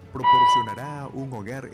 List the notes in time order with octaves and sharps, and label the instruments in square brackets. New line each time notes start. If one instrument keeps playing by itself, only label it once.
[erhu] B5